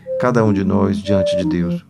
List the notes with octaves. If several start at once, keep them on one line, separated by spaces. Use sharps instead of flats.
C5
C#3
D4
G#3
D5
D#4
F3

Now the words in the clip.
cada um de nós diante de Deus.